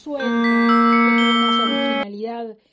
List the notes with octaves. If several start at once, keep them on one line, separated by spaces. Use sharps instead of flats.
A#3 G6
B6
E6
C#7
G7
G7
C#4 E6